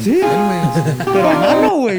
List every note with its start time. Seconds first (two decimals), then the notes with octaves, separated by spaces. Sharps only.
0.22 F4 G#4
1.07 G4
1.16 F4
1.24 D#4
1.33 D4 F4
1.49 C4 D#4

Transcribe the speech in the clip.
Sí. Pero a mano, güey.